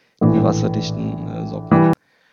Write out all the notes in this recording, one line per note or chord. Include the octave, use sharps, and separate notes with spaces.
A#1 A2 E3
E3 G3